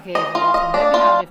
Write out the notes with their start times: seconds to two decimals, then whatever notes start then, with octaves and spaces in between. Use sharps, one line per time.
0.15 D#5
0.35 F4
0.54 D#5
0.74 D4
0.94 F4